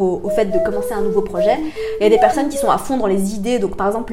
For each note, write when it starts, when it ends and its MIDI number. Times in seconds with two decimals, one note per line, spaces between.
0.26 0.41 75
0.50 0.66 76
0.71 0.95 71
0.95 1.25 69
1.36 1.51 75
1.56 1.69 63
1.76 2.00 69
2.02 2.16 64
2.16 2.33 78
2.34 2.53 63
2.54 2.69 73